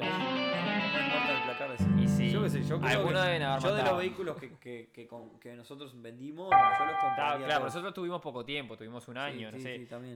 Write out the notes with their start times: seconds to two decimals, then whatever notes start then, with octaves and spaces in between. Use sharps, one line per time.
0.03 F#3
0.21 C4
0.37 D5
0.53 F3
0.67 G#3
0.80 E4
0.95 C#4
1.11 B3
1.24 A4
1.79 E2 G2 D3 F3
6.52 G5 D6 B6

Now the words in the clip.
Algún, algún como es muerto en el placar sí. Yo qué sé, yo creo que deben haber yo de los vehículos que, que, que, con- que nosotros vendimos, yo los Claro, compraría. claro, nosotros tuvimos poco tiempo, tuvimos un año, sí, no sé.